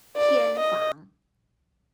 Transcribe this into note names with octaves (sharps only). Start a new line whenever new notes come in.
D5
D#5